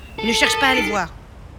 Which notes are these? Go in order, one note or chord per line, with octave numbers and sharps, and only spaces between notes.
A4
A#4 A6 B6
D#4 D7